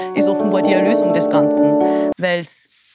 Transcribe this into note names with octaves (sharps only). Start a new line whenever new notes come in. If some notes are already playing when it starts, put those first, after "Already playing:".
Already playing: F#3
D4
A3
D#3
A3
A3
D4
D4
F#3